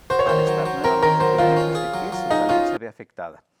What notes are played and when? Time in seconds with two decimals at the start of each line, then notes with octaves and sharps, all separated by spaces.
0.10 F#4 C5
0.19 C#5
0.27 D#3 C5
0.47 F#3
0.66 F#3
0.84 C4 A#4
1.03 D#3 A#4
1.20 F#3 C5
1.38 D#3 F4
1.57 C#4
1.75 G#4
1.94 F#3
2.12 F#3
2.30 D#4 G#4
2.49 C#4 F4